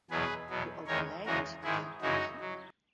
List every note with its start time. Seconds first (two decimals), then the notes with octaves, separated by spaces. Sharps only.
0.10 E2 B2 F#3 G#4 B4
0.49 E2 B2 F#3
0.87 E2 D#3 G#3 A#4 C#5
1.25 E2 C#3 E3 G#3 F#4 A#4
1.63 G#2 D#3 G#3 E4 G#4
2.02 F#2 C#3 E3 G#3 D#4 F#4
2.40 F#3